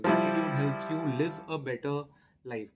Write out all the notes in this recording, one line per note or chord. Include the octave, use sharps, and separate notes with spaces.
F3 G3 E4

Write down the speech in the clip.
Gratitude helps you live a better life.